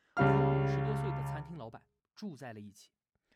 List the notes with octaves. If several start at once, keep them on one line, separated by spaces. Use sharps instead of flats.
C#2 C#3 G3 F5 F6